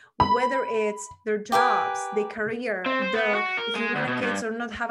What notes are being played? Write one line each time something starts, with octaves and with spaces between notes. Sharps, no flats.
B5
G4 A#4 B4 G#5
C4
C5
B3
F#4
A#4
G#3
D2
B2
G2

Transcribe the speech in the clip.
whether it's their jobs their career the if you want a kids or not have